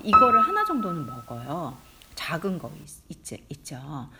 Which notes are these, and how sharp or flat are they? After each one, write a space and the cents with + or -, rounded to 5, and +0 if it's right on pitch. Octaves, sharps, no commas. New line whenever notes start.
E6 -30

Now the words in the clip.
이거를 하나 정도는 먹어요. 작은 거 있, 있지, 있죠.